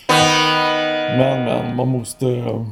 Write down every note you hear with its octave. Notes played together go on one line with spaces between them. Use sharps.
D#3 B3